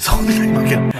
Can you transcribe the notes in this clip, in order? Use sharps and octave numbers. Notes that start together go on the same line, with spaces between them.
C3 F3 A3